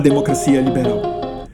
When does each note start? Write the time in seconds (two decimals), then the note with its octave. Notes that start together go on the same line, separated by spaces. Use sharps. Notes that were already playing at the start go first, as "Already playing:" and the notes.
0.10 G#3
0.29 F4
0.48 C4
0.67 F3
0.85 G#3
1.04 F4
1.23 C4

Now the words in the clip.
democracia liberal.